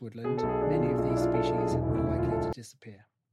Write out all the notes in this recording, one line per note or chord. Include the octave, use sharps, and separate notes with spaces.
B2 G#4
A4
B1
G#4
D4 G#4
F4
B2
G#4
B1 F4
E4
D4
F4
D4 A4
A4
B1
G#4
E1 E4
E4
D2
E4
E1 E4
F4
E1
A4